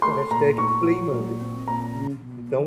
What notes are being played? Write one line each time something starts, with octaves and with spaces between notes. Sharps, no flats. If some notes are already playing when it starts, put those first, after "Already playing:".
A3 C6
A#2 A#5
A2 C#6
F#3
A#2
C4
A#2 A#5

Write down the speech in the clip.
com a hashtag PlayMonday. Então,